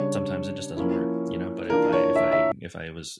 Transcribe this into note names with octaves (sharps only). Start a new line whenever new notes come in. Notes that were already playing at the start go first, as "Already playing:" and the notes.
Already playing: C#3 G3 D4 C#5
F3 A#3 C#4 E4
E3 A#3 D4 F4 A#4
C#5
E5
E5